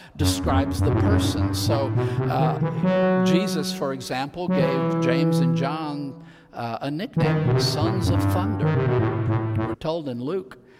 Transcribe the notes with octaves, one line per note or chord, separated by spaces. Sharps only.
F#2
E2
F#2
G2
B2
A2
G2
F#2
G2
A2
B2
C3
D#3
E3
F#3
F#3
E3
E3
D#3
B2
C3
A2
F#2
G2
D#3
C3
B2
A2
A2
A2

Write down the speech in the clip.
describes the person. So, uh, Jesus, for example, gave James and John uh, a nickname, sons of thunder. We're told in Luke